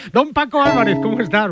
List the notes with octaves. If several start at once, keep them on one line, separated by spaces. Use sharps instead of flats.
C#3 D#4 E5 G#5 A5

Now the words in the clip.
Don Paco Álvarez, ¿cómo estás?